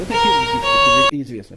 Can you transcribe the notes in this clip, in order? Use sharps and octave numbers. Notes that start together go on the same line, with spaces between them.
A#4
C#5